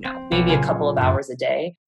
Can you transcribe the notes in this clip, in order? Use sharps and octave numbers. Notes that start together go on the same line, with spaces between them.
C4
B1 C#7
A#2 C#3 F4 G#5
F#2 A2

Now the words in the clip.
No, maybe a couple of hours a day.